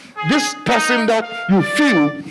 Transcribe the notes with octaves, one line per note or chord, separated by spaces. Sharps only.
G#4
D#4
F5
D5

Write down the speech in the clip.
this person that you feel